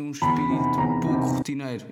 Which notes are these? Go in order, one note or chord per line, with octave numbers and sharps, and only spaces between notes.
E2 B5
C3 D#3
E2 A#5
C3 D#3